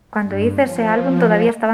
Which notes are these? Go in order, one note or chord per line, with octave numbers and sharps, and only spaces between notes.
G2
F3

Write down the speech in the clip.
cuando hice ese álbum todavía estaba